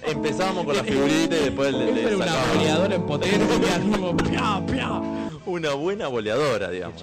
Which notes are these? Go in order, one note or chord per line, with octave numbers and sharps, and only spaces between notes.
A3 D#4 A4
G#3 C#4 F#4 C#5
A3 D#4 A4 C5 E5
G#2 F#3 A3 D#4 A4
D#3 F#3 C4 D#4
F#2 E3 A3
A3 C#4 E4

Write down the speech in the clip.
Empezábamos con la figurita y después le, le era una boleadora en potencia. tipo, ¡pia, pia! una buena boleadora, digamos.